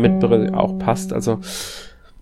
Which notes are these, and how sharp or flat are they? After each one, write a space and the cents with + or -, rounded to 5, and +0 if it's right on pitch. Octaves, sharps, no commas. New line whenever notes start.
F#3 +35